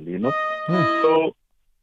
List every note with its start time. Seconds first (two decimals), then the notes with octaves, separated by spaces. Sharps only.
0.25 D#5
0.71 E4 D#5